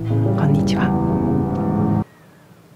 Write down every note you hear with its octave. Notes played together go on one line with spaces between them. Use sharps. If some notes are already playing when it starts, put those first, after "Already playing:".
Already playing: A1 A2 E3
C#3
G3
F#1 F#2 C#3
E3
E2
E3
C#3
C#3
G#1 G#2 E3
E3
C#3